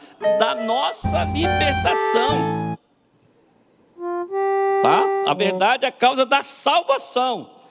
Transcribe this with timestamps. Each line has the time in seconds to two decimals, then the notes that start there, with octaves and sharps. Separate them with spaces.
0.20 G#4 A4 D#5
0.57 E5
1.04 A1 F2 G#3 G5
1.43 F#4 A#4 D5 F#5 G5
1.87 G4 A4
2.29 A2 E3 D4 F#5 G#5
3.98 F4
4.30 G4
5.32 F#3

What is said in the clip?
da nossa libertação. Tá? A verdade é a causa da salvação.